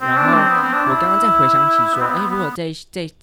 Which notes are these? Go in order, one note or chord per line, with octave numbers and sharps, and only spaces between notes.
C4
D4
C4
B3
C4
D4
E4
B3
C4
B3
B3
B3